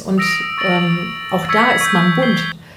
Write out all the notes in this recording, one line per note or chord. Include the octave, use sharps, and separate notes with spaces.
D#6 E6 A#6 D7
C#6 A6 A#6 D7 F#7
C#6 E6 G#6 B6 C#7
C#6 G6
G6 C7 G7